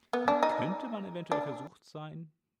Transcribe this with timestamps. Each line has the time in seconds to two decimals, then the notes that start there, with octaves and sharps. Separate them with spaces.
0.13 B3
0.28 D4
0.43 D#4
1.32 D4